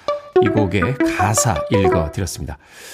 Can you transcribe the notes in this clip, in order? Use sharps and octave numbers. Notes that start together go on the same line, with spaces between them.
D5
F#4
E4
D4
B3
E4
F#4
D5
D5
B4
F#4
E4